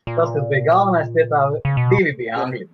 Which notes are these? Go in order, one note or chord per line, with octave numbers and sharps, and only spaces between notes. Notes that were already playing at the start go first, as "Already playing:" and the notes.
A#2
C#3
B2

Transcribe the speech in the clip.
tas, kas bija galvenais, pie tā divi bija angļi.